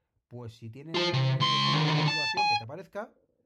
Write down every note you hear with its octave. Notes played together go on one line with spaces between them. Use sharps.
F4 A5
C3
C#2 C6
D3 D#3
A5
G#5